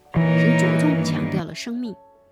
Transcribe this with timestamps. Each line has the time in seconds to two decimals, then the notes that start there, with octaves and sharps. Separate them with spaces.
0.16 A#2 E3 A#3 D#4 A#4 C#5
0.96 G2 D#3 G3 A#3